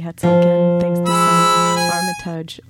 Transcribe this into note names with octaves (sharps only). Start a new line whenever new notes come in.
F3
G#3 B5 E6
G#5